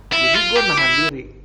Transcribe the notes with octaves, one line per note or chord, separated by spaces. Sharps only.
E4
F4
G4
E4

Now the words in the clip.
jadi gue nahan diri